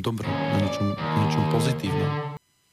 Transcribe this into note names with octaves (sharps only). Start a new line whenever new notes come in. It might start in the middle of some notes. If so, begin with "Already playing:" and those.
D#2 C#4
D5
D#2
D3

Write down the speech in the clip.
dobrom, na niečom, na niečom pozitívnom.